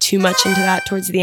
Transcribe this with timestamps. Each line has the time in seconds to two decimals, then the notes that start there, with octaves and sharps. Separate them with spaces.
0.19 F#4
0.26 D#5
0.32 C5
0.38 B4
0.44 G5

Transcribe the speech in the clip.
too much into that towards the